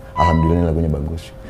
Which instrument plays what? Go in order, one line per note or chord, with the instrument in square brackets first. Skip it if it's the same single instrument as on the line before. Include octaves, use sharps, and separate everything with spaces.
[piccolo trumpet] B5